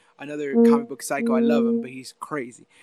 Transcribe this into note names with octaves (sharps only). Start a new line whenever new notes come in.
A#3
A#3